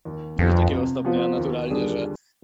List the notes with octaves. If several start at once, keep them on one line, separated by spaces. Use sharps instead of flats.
D#2
F2 D3 F3 B3
C3
F3 B3 F4 C5
D#2
D3 G3 D4 G#4